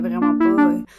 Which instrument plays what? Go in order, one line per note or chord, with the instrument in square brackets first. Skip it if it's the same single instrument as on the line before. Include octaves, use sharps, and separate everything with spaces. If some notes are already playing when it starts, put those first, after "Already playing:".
Already playing: [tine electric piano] A#3
[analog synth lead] D4
E4
D4